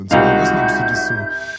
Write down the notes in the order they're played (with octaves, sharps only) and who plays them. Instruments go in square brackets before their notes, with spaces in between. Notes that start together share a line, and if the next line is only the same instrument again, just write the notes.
[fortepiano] C2 F5 [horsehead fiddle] G#3 F#4 [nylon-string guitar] D#4 F4 [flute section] E5 G6